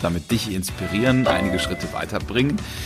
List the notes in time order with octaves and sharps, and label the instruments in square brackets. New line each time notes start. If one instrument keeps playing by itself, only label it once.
[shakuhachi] E5
[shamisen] C4 E4 D5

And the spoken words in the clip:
damit dich inspirieren, einige Schritte weiterbringen.